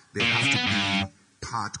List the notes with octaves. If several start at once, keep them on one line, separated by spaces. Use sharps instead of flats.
A#2
A#2
C#3
B3
G2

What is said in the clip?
they have to be part